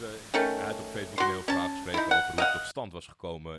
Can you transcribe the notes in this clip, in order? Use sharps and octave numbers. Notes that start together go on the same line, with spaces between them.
D#3 A3 C#4
F#4 C6
C#4 A5
D#4 E4
F#5
D#5 F5 F#5